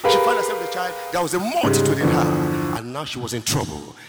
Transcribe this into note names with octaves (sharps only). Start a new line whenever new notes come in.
G4 G#4 A#4 B4 F5 B5
G#2 C#3 G3 G#3
G1 E2 D3 F3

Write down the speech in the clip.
She found herself with a child. There was a multitude in her. And now she was in trouble.